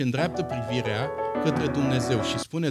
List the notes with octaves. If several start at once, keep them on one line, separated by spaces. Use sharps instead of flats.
E2 B2 E5 G#5
D5 F#5
E5 G#5
A4 C#5
G#4 B4
A4 C#5
A4 C#5
B3 D4
E2 B2 B3
C#4
E4
D4 F#4
D4 F#4
C#4 E4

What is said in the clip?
îndreaptă privirea către Dumnezeu și spune,